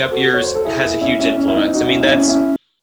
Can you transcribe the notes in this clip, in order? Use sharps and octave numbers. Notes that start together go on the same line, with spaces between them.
C5
F#4 A4
C#5
C5
A4
E4 G#4
E4 G#4
C#4 E4
C#4 E4
C#4
E4
C4 D#4
D#4 F#4
C#4 E4
C4 D#4
C#4 E4
C#4 E4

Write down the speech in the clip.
up years has a huge influence. I mean, that's